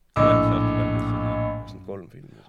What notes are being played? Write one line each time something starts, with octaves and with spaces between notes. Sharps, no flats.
A#1 A2 D#5 D6 E6